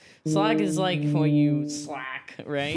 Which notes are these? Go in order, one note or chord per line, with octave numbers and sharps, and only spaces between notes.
D#3
D3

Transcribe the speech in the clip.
Slack is like what you slack, right?